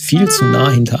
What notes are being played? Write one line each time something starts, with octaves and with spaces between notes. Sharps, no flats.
B3
A4
G4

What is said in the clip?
viel zu nah hinter